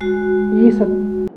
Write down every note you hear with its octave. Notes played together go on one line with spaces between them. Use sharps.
G#3 F#4